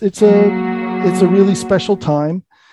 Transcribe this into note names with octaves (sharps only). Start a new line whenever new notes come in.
F#3 G#3 A#3 F#4